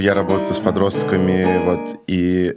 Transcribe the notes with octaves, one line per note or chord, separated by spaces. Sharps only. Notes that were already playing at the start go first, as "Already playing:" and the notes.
E2 D#4
G3 D#4 E4 D5
A2 G#3
B2 D3 G#3 B3
G#3 A#3 D4 E4 A#4 G#5